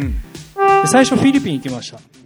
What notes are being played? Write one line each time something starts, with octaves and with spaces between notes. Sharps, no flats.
G4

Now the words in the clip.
で最初フィリピン行きました。